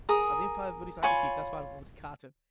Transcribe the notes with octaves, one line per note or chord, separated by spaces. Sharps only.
G#4 A#4 A#5 D#6
F4 C#5 G#5 B5